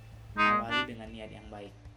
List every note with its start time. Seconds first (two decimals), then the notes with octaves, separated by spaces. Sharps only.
0.38 G#3 D#4
0.70 D4